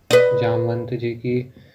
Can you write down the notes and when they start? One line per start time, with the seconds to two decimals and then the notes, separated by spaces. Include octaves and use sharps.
0.11 B4 D#5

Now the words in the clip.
जामवंत जी की